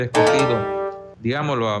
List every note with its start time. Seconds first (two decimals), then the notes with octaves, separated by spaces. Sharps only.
0.14 A#2 D#4 A4 D5
0.27 F3
0.39 G3